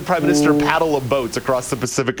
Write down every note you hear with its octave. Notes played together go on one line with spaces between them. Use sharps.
D3